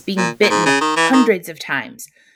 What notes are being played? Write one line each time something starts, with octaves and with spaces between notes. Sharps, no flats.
A#2
A#2
G#2
C#3
D#3
E3
D#3